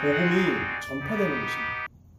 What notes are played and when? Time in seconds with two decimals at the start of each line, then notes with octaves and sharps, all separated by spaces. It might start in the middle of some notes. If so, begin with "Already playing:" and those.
Already playing: G#3 C4 D#4 F#4
0.10 F#5
0.40 D5
1.02 B3 D#4 G4